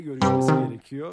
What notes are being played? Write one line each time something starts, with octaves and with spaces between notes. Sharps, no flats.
G2 C3 G3
D#3